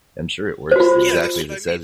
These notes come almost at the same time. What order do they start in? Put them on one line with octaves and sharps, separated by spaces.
C5 F#4 F4